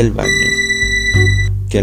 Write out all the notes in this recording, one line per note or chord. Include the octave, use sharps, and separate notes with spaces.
B6